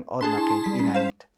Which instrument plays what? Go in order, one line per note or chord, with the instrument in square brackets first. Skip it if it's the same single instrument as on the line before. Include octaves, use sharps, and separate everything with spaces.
[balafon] D4 A4 [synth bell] G#4 A5 C6
[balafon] E4
[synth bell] G3 B6
[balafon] C#4
[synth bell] C5 F5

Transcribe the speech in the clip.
adnak egy irányt